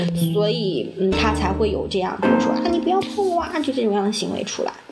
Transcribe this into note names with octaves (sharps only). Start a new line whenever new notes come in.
E3
D#2 D#3 D4 A4 A#4
A#3 C4 D#4 G4 C5 A5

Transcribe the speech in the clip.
所以嗯，他才会有这样，比如说啊，你不要碰我啊，就这种样的行为出来。